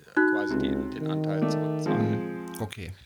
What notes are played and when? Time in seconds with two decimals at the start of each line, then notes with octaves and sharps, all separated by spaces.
0.17 D#4 F#4 F#6
0.50 C#2 C3
1.00 D#3
1.41 A3 D5
1.86 F3 G#3 C4